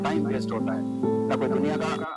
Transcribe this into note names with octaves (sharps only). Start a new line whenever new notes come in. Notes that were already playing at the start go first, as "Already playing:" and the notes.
Already playing: A2 G3
A2
C4
A2 A4
G3 A4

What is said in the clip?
ٹائم ویسٹ ہوتا ہے۔ نہ کوئی دنیا کا